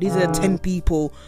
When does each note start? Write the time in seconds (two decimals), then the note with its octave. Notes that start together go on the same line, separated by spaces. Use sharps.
0.05 C#3 E3
0.28 D#3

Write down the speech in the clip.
these are the 10 people